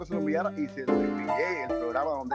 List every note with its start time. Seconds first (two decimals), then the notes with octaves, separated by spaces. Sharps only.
0.12 G3
0.87 G#3 C4 D4 F4 F#4 A4
1.27 D#5 F5 A5 B5
1.69 E4 D5